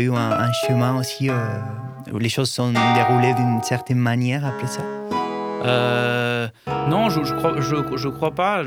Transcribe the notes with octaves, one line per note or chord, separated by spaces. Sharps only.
C#4
E5
G#4
C3
D#4 F#4 G4 A#4 F5
C#3 G#3
E3 B3 B4 B5
C#2 A#3 B3 E4 G#4 E6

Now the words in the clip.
eu un, chemin aussi où les choses sont déroulées d'une certaine manière après ça? Non, je, je crois, je, je, crois pas.